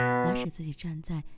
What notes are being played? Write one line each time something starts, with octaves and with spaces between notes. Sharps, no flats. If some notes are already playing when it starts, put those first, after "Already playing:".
Already playing: B2 B3